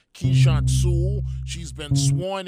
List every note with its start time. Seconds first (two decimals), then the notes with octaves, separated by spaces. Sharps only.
0.24 C3
0.49 C2
1.91 C#3